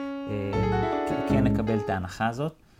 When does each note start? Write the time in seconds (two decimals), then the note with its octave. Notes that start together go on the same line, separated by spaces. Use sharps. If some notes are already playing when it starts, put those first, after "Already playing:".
Already playing: C#4
0.53 B1 A2 F#3 A4
0.63 G#4
0.72 F#4
0.82 E4
0.92 D4
1.11 C#4
1.30 B1 A2 G#3 C#4 A4
1.67 G#4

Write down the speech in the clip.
אה, כן נקבל את ההנחה הזאת,